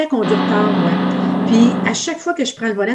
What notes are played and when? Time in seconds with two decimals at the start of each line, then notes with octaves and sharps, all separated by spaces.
0.23 G#2 C#3 F#3 B3